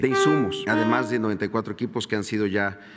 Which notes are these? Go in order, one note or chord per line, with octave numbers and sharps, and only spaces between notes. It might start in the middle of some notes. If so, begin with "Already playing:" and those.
G4
D#4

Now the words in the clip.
de insumos, además de 94 equipos que han sido ya